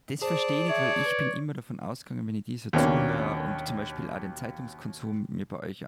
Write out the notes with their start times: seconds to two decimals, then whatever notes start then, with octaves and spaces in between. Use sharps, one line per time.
0.22 G#4 C5 D5 A5
0.69 C#5 E5
1.04 B4
2.73 D#2 B2 A#3 C#4 D4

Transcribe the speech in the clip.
das verstehe ich nicht, weil ich bin immer davon ausgegangen, wenn ich dieser zuhöre und zum Beispiel auch den Zeitungskonsum mir bei euch